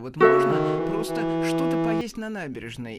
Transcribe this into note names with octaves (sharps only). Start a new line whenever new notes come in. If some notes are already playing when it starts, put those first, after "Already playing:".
C#3 F#4 A4 E5
D#3
E3
E3